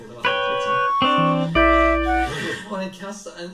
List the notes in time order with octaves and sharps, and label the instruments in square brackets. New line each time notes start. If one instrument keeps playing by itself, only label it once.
[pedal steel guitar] B4 C#5 G5
[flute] C#6
[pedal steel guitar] C4 D4
[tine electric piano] E3
[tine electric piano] A#1 E4 G6 [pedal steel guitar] D5 [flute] E5
[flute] F#5